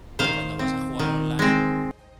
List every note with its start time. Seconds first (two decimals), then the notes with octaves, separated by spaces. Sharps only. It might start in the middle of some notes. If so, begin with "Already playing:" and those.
0.19 D#3 C5 F5
0.59 C4
0.99 D#3
1.39 G#3 C4